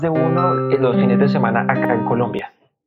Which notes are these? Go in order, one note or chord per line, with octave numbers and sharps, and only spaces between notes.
C3
E6
G3
D#4